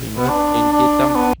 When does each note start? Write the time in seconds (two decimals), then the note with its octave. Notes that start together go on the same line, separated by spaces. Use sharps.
0.17 B3
0.29 D4
0.72 D4
1.09 D4
1.15 B3